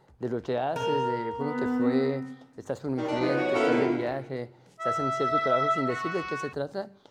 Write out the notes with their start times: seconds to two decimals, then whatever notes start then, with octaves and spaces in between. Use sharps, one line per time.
0.76 A#4
1.38 B3
1.80 C4
2.97 D#3 G3 A#4
3.08 D4 D#4
3.20 F3 B3 D#4
3.38 F#4 C#5
3.54 A#3 B3 C#4 E4 F#4 A4
3.71 A2 D3 D#3 G3 F4
4.80 E5
5.89 F#4